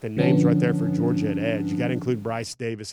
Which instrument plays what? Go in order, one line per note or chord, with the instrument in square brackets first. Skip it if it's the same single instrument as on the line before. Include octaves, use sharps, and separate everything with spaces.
[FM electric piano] D3 F3 B3 C#4 D4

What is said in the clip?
the names right there for Georgia at edge. You got to include Bryce Davis